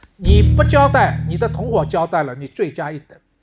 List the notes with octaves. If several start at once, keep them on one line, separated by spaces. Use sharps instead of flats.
A#1 D#2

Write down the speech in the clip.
你不交代，你的同伙交代了，你罪加一等。